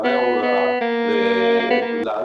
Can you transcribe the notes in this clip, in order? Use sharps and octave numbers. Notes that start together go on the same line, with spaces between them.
B3
B3
A#3
A#3
B3
A#3